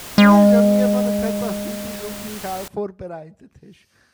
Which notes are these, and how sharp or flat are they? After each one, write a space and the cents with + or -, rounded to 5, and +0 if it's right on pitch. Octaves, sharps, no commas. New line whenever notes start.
G#3 -25